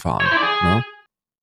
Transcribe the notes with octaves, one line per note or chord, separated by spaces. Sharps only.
C#5
C5
E4
D5
G#4